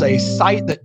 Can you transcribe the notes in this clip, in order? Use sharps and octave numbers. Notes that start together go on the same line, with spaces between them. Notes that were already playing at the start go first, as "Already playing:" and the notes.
Already playing: A2 G3 C4 D5